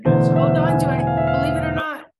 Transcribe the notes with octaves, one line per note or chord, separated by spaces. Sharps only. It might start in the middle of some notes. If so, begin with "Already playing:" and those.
E1 E2 D3 A3 C5
E5
G#5
G#5
F5
E5
F5